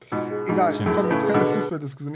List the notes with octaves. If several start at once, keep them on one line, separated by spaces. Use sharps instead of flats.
G#2 B2 F4
G#4
G#2 B2 D4
D4
F#2 A2 G#4
B4
A2 C#3
G#4
B2 D3
B4